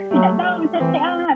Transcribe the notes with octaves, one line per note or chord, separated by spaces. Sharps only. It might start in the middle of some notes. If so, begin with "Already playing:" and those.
Already playing: G3
F#3 A3
E3 C4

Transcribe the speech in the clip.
aku nak down macam tak ah.